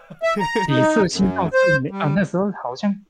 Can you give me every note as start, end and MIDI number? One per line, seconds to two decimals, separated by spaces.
0.23 0.34 76
0.40 0.65 82
0.69 1.02 63
1.11 1.47 42
1.54 1.76 72
1.91 2.14 55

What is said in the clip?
起色心倒是没啊，那时候好像